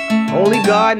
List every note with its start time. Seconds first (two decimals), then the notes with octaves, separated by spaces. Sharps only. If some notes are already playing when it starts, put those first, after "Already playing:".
Already playing: C#4 E5
0.10 A3
0.28 D3
0.45 C#4
0.53 A5
0.64 F#3 G5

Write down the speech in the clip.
Only God